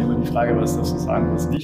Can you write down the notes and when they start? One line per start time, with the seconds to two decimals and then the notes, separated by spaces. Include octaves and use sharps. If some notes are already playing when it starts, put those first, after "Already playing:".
Already playing: F1 E2 D3 F3 B3
0.13 F1
0.47 E2 D3 F3 B3
0.81 F1
1.14 E2 D3 F3 B3